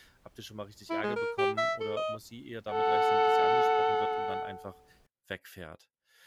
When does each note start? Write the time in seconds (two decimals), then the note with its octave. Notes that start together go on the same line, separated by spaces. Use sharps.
0.90 E4
1.03 G#3
1.16 A#4
1.38 G4
1.58 E5
1.80 A4
1.97 D#5
2.71 A4 F#5